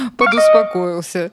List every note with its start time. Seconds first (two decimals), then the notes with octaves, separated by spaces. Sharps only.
0.21 C#6
0.26 F5
0.32 D6
0.38 D#5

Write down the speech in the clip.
подуспокоился.